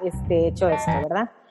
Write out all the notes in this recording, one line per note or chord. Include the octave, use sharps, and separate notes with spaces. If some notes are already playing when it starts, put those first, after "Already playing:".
C2 C3 G3
E2 A2 F#3
D#5 A5
F#1 E3 G#5 A#5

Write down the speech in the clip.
este, hecho esto, ¿verdad?